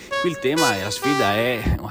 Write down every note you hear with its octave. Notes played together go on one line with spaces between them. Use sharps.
C#5
B4
G4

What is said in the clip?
Qui il tema e la sfida è